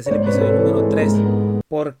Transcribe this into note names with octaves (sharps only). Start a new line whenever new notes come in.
C#5
G#2 C5 D5
B4 C#5
C4
A4 B4
E3
G#3
G#2 A#4
B3